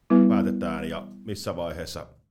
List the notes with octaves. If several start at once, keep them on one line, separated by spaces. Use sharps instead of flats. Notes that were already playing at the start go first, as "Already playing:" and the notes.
G3 B3 E4 B4